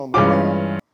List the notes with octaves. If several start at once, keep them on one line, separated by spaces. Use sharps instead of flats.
G2 E3 G#3 C#4 F4 D6